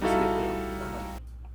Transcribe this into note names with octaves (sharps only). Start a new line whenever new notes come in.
G3 D#4 E4 F#4 A4 F5